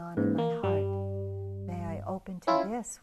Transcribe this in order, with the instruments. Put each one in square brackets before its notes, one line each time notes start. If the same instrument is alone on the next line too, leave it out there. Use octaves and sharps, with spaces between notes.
[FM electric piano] G#2 [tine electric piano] A#3 C#4 B4
[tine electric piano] E3 [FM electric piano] A#3
[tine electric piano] G2 [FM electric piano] G3
[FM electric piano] C#4 E4 F4